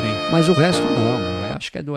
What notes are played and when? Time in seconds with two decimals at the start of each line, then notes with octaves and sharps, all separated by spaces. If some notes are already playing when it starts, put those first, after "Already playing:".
Already playing: D2 D3 F3 D#5
0.72 A#2 F3 A#3 D4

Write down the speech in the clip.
sim. Mas o resto não, meu. Eu acho que é do.